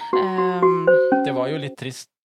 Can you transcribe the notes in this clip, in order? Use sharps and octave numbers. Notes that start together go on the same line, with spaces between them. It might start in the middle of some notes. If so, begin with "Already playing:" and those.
Already playing: A#5
F#4
F#4
F#4
C5
C#4